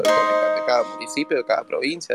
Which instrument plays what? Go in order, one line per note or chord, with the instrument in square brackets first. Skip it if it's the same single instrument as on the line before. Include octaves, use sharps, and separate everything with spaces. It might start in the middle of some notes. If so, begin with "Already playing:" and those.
[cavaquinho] D#4 C5